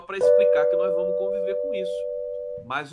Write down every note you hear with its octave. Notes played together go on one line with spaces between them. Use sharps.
B4 D5